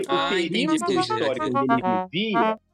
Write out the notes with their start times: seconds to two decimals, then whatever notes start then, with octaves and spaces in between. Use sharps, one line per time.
0.09 C#4
0.67 D#4
0.82 F4
0.97 F#4
1.10 A4
1.39 D#4
1.55 C#4
1.69 A#3
1.83 F#3
2.35 A#3
2.42 A3